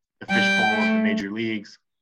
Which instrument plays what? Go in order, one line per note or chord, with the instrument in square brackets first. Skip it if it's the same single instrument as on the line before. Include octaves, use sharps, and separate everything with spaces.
[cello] G3 [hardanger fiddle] G5
[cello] A3